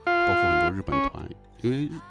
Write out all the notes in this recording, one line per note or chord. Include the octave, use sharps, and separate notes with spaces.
F4
C#4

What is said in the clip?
包括很多日本团，因为